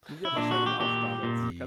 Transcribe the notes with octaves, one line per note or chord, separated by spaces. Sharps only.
E4
A#2 D4
F#4
G4
A#2 G4
A#2